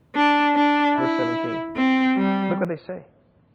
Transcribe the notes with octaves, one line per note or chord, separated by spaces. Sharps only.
D4
D4
E4
C4
G3